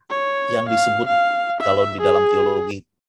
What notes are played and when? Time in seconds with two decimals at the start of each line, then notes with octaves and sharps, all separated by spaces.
0.10 C#5
0.68 F5
1.07 F5
1.60 E5
2.01 G#4